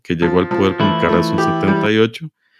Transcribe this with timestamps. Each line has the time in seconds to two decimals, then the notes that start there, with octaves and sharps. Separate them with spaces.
0.22 F3
0.51 F3
0.80 E3 A3 E4
1.09 A3
1.38 G4
1.68 G3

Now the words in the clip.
que llegó al poder con Carazo en 78,